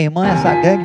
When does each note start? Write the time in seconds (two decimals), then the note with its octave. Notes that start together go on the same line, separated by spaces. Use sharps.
0.23 D#2 C3 A#4 G#5
0.44 F3 F4 G#5 A5 B6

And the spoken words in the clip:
irmã, essa grande